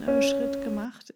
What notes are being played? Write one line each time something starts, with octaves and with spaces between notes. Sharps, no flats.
C#4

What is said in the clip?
äh, Schritt gemacht.